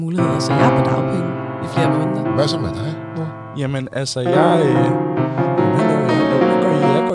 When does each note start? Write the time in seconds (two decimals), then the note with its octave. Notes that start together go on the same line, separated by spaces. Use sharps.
0.18 A2 C3
0.50 C#3
0.59 A2 C3
1.76 C#3
1.84 C3 D#3
2.25 A2
4.26 F3
4.33 D#3 F#3
4.68 D#3
4.75 C#3 F3
5.16 C3 D#3
5.38 C#3 F3
5.58 D#3 F#3
5.79 F3 A3
6.09 D#4
6.20 C#4
6.30 C4
6.41 F#3 A#3
6.82 F#3 A#3